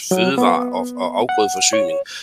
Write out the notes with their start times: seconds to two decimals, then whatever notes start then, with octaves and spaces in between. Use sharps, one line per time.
0.11 F#3
0.38 B3
1.29 F#5
1.73 C#5